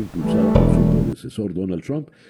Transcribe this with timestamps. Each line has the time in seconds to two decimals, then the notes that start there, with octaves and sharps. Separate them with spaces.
0.19 E3 G3 A3
0.55 E1